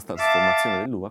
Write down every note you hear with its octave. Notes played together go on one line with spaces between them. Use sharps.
E5 F5 A5 D6 A6